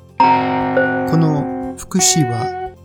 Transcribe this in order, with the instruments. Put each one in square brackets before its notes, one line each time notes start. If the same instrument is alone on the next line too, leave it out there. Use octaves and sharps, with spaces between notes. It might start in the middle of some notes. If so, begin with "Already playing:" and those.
[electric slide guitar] C4 F#4 [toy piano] A#5
[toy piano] C5
[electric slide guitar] F#4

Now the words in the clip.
この副詞は